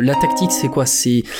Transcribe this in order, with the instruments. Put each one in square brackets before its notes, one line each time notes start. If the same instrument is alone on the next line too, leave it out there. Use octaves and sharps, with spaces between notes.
[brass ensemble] C4 C#4 D#4 [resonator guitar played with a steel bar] A#5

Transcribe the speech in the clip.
La tactique, c'est quoi? C'est